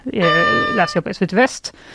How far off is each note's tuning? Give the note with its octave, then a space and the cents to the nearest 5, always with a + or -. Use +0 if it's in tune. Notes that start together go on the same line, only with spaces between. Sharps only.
D5 +35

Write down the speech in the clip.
Eh, läser jag på SVT Väst.